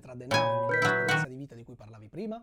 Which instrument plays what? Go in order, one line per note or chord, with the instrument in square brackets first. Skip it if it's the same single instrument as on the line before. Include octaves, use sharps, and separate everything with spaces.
[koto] A#2 G#5 [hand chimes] C#5 B5
[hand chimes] B4 G6 B6
[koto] F#3 E4
D#3 F#4